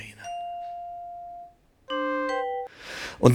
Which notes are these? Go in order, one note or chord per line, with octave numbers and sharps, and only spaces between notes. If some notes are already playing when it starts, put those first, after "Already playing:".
F5
D4 C5
B4 G5